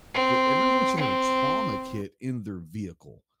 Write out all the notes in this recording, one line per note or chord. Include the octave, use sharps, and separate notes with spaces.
C4
C4